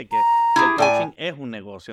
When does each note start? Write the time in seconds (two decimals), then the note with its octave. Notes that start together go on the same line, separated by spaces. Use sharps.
0.12 A#5
0.56 E4 G4 G#4
0.78 A2 D5 G5 G#5